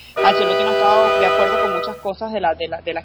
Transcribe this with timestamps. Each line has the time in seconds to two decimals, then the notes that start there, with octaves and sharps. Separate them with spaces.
0.17 G4 B4 D#5 E5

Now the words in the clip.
Ancelotti no ha estado de acuerdo con muchas cosas de, la, de, la- de las